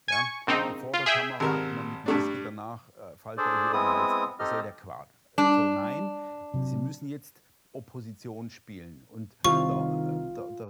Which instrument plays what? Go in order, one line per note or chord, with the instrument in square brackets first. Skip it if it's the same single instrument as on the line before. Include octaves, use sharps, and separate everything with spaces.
[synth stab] G#5 C#6
[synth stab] A#1 C4 D#4 [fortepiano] C#3
[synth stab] F4
G#4 E5 G5
[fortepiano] G#1 C3 A#4
G2 A3 D4
[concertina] D4 G#4 A4 C5 D5
G#3 B3 C4 E4 D#6
C4 D#4 G4 A4 D#5 F6
[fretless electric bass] G3 [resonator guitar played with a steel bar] D4
[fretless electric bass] C3 F#3
[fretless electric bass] C2 C3 [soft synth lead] D#3 [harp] F4 [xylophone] C#6